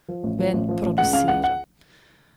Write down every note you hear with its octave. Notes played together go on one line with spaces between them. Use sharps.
F3
A1
F3
A1
F3
A1
C#2 F#5
C#3 F5
C#2 F#5
F#5